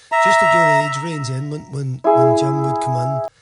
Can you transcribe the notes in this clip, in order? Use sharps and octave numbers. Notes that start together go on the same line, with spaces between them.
E5 A#5
E4 G#4